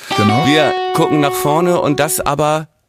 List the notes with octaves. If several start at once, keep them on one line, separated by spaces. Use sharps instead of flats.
G4
F#4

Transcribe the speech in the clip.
Genau. Wir gucken nach vorne und das aber